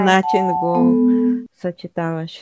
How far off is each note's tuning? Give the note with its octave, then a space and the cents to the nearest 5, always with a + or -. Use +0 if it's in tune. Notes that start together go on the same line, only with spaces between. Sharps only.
F#5 +0 A5 +0
G#3 +0 B3 +0 A4 +0